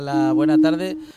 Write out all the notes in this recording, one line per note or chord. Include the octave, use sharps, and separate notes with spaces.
D#4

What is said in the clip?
la buena tarde.